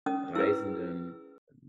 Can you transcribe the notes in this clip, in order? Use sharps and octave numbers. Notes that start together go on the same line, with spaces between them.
C#4 D#6
E4 G#4 B4 E6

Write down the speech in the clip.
Reisenden